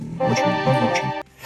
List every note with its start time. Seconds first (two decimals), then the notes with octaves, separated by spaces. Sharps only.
0.20 C4 D#4 G4 D5 A5
0.37 C4
0.43 D4
0.66 C4
0.73 D4
0.81 C4
0.90 F3